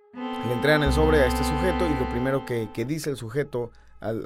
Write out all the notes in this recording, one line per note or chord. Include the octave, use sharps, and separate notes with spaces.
B3 C4 A4
C2